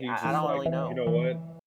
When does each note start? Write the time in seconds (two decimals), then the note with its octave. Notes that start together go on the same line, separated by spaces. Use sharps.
0.25 E3
0.66 E3
1.07 E3